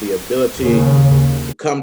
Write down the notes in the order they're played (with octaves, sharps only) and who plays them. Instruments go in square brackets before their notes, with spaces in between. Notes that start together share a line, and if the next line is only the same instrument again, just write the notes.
[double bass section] D#2 C#3